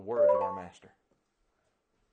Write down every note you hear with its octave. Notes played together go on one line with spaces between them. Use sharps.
D5
C5
B5
C#6
A5